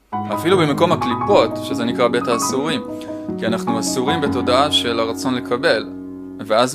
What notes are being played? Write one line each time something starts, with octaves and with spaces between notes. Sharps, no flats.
G#2 F#5 B5
D#4 B5 D#6
D#3
G#2
B2
G#5 C#6
B2 B5 D#6
G#5 C#6
D#4
D#4
C#3
F#3
C#3
D#6
C#3 C#6
B5 D#6
B3
B3
D#4
D#4
F#3
F#3
C#3 G#5 C#6
D#4
F#2 F#5 B5
F#2
D#4